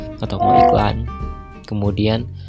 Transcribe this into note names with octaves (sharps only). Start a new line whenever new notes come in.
B2 B3 F4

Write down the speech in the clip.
atau mau iklan. Kemudian